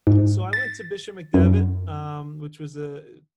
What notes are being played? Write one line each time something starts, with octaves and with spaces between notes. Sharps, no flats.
G#2
A6
F#2